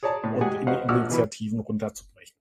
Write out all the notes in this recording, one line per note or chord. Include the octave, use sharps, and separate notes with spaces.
G#4 C#5 D5 A5 A#5
A2
G#3 G4 G#4 F#5 G#5
F#4 B4 C5 D#5 F5 F#5
A#1 F#4 D5 D6 E6 F6
B2 E3 B5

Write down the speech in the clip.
und in Initiativen runterzubrechen